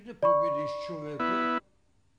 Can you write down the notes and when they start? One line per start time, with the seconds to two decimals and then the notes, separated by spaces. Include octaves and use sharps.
0.23 D5 B5 C#6
1.19 B3 E4